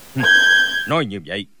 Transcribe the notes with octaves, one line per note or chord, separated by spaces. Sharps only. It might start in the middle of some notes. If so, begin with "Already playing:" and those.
G6 G#6